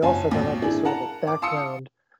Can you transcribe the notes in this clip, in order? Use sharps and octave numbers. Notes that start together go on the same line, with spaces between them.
F#1 C#4 F4 G#5 A5
G#1 D#2 A#2
D4 E4 G#4
A#4 F#5 A5 A#5
D6
F5 A5 C6 D#6 E6 C#7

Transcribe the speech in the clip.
offer that up as sort of a background